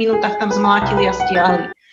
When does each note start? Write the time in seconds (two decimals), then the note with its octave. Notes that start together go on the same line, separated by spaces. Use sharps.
0.13 G#4
0.51 B4
0.64 A5
0.81 C2
0.97 B4
1.20 F#5
1.35 A6
1.49 G4